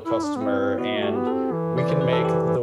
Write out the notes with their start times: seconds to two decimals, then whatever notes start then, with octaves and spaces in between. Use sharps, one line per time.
0.06 E4
0.24 D4
0.36 B3
0.41 C4 E4
0.60 C4
0.78 B3 F#4
0.97 A3 F#4
1.02 G4
1.15 B3
1.27 A4
1.33 C4
1.52 E3
1.78 D5
1.89 C5
2.01 B4
2.13 A4
2.25 G4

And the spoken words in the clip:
customer. And we can make the